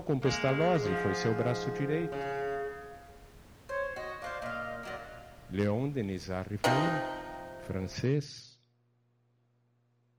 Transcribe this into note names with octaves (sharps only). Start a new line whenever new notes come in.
G#3 A#3
G#2 F3
C#3
C5 C#5
F#4 D#5
D4 B4 C5 F5
A#2 D#5 F5
A#2 F#3 A#3 D#5
C3 F3 D#4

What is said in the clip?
com Pestalozzi, foi seu braço direito. Léon Denis Rifail, francês,